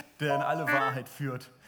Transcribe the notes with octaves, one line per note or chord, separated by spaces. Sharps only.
D#5 F5 B5
D4 G#6 A#6 C#7
A4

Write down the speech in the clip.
der in alle Wahrheit führt.